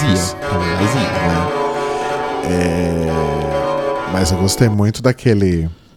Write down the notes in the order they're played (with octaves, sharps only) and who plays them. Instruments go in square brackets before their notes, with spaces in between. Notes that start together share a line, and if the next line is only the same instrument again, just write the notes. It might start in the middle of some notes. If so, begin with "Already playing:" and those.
Already playing: [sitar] D3 F#3 [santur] B3
[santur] C#4 E4
[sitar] C#3 [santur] G3
[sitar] C#3 E3
[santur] C#4 E4
[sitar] D3 F#3
[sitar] E3 G3 [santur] B3
[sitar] D3 F#3
[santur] F#4 A4
[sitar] D3
[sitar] C#3 [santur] B3
[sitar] C#3 [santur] F#4 A4
[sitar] B2 [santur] G3
[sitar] C#3
B2
[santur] C#4 G4
G3
C#4 G4
[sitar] C#3 [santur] B3
[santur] E4 G4 C#5
[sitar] C#3
[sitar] D3 [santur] B3
[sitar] C#3
[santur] E4 G4 C#5
[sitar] B2
[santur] A3
C#4 E4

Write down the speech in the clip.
vazia. Tava vazia. né? É, Mas eu gostei muito daquele